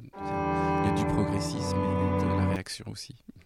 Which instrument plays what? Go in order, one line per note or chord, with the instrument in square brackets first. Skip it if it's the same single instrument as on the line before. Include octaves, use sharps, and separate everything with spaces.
[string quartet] E2 D3 G3
F#2 D3 B3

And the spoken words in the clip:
il y il y a du progressisme et de la réaction aussi.